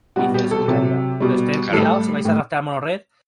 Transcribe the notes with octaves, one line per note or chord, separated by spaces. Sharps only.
B2 G3 F#4
G4
A4
C3 F#3
B2 G3
A2 G3 A4
A2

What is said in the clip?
y dices, uy, la he liado. Entonces ten Claro. cuidado si vais a rastrear Monored